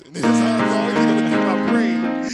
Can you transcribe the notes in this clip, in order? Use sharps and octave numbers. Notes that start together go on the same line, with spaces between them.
A#2 A#3 D#4
C3 G#3 D#4
D#3 A#3 D#4
C3 G#3 C4 D#4
F3 A#3 D#4
F3 C4 D#4